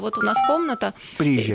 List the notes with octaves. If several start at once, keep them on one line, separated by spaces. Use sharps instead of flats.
D6
F6
E6
G5
E6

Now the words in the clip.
вот у нас комната. Приезжай.